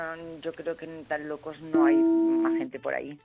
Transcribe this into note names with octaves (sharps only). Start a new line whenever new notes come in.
E4